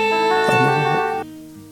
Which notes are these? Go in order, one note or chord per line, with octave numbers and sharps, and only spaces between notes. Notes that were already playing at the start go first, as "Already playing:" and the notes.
Already playing: A4
E4
F#4
G4
F#4
G4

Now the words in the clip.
あの